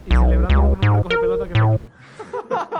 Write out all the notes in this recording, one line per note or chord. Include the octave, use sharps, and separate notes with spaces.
B1
C#2
G#2
A#4
A2